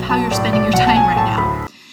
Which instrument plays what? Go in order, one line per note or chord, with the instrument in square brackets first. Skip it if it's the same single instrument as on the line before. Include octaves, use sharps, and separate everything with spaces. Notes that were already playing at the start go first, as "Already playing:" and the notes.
Already playing: [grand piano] B1
F#3 A5
A2 D5
B1 D5
B1 F#5
A5
F#3 G#5
A2 A5
D2 B5